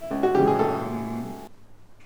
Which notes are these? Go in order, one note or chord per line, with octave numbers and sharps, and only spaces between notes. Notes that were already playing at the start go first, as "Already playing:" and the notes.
Already playing: E4
C#2
F#4
C#3 E3 G#3 G4
G#4
C#2 A4